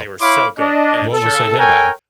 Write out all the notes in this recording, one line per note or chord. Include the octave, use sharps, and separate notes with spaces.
E4 C#5 F5 B5 C6 D6
D4 D#5
A4
A4 A#4 C#5 G5 G#5